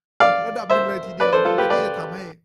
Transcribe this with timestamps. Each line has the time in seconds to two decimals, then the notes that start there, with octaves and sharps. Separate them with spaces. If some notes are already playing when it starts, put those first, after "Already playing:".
0.20 D5 F5
0.70 C5 E5
1.20 B4 D5
1.33 A4 C5
1.45 F4 A4
1.58 G4 B4
1.70 B4 D5